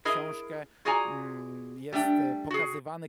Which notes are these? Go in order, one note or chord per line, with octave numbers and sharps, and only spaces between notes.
E4 G#4 A#4 D#5
F4 F#4 G#4 D5 G#5 A#5
G3 A3 D4 G5
F#4 G#4